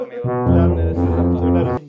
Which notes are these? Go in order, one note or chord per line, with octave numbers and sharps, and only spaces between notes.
B2
F2
E2
F2
E2
F2
F2
B2